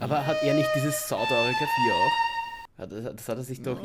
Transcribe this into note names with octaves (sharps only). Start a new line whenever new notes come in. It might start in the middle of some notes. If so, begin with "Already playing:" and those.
D#5
A5
A#5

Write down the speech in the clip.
Aber hat er nicht dieses sauteure Klavier auch? Das das hat er sich doch Ja.